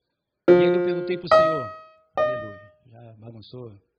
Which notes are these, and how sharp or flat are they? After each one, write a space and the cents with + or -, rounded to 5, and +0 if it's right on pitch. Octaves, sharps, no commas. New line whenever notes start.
F3 +25
D#5 +30
D#5 -30